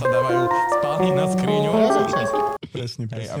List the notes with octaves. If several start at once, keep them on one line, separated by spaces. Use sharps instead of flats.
C5
F4
A#5
D5
F#3
G#3
A3
G4
C#5
G#4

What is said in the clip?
sa dávajú v spálni na skriňu. Raz za čas. Presne, presne.